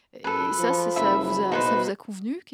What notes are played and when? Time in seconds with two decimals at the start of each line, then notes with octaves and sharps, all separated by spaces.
0.24 F#2 A4 B4
0.59 F3
0.96 F#1 E5 B5
1.52 B2 D#4 B4 C5